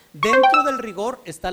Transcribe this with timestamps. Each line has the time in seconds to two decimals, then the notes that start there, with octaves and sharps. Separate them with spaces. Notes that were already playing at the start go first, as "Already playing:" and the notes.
0.23 C#6
0.33 C5
0.43 G5
0.54 E6